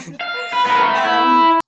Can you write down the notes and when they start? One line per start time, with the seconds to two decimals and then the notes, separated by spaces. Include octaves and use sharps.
0.21 F5
0.53 B4
0.66 B3 A#4
0.82 A3
1.04 E4